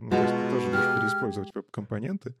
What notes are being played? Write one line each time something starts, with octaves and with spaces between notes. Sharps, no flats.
B2 G#3 F4 F#4 A5 A#5
G4 G#4 F6